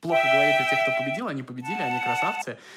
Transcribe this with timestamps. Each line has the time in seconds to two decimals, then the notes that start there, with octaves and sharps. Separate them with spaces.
0.09 E5 G5
1.60 F#5 A5